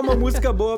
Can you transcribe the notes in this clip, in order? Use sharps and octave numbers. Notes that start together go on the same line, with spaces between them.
A1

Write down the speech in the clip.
uma música boa